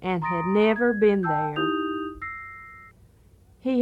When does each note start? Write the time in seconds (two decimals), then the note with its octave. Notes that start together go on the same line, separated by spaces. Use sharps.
0.22 A#5 C6 D#6 A6 A#6 D7
0.76 G#6
1.23 G5 A5 E6 G6
1.56 D#4 E4 G4 D#6 G6 F7
2.22 E6 A#6 C7